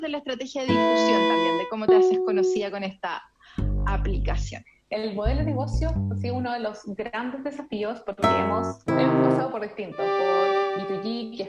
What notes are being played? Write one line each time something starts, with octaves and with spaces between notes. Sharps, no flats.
A3 E4 B4
F#4
G1
B1
A2
A#1
G2
F#2 E5
C3 D#3 E4
G4 D5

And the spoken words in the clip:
de la estrategia de difusión también, de cómo te haces conocida con esta aplicación. El modelo de negocio ha sido uno de los grandes desafíos porque hemos, hemos pasado por distintos, por B2G, que es